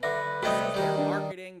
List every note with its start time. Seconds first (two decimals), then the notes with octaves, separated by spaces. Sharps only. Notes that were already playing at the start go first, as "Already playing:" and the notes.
0.03 D3 B4 E5 D6
0.43 C3 G3 A3 F#4 D#5 D#6
0.74 D#3 G3 G4
0.97 D4